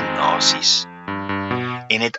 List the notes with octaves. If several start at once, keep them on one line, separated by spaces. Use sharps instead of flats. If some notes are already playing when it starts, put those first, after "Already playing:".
Already playing: F2 D#3 G#3 C4
G2
G2
B2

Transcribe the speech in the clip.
nasies en het